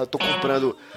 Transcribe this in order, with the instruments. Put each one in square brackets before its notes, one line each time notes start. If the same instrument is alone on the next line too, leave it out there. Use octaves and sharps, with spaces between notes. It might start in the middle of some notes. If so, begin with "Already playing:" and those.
[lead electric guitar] F#3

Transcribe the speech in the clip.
eu tô comprando